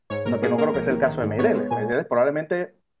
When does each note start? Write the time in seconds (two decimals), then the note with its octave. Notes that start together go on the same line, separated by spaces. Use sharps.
0.10 G#2 C#5
0.26 G#2 A#4
0.42 A#3 G#4
0.58 A#3 A#4
0.74 A#1 A#4
0.90 D#3
1.06 D#3
1.22 G#2
1.39 B3 C#5
1.54 G#3
1.71 A#2 G#5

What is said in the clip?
no, que no creo que sea el caso de Meireles. Meireles probablemente